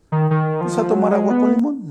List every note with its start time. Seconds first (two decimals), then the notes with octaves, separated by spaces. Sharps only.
0.12 D#3
0.31 D#3
0.61 F3
0.91 F#3
1.11 G#3
1.30 B3